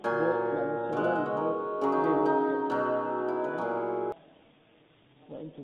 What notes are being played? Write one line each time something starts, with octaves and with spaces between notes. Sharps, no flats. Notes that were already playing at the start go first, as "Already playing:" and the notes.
A#2 F#3 G#5
B2 G#3 F#5
E5
D#5
C#5
A#4
C#3 F#3 G#4
D#4
D#4
D#4
B2 F#3
E4
B4
A#2 F#3 G#4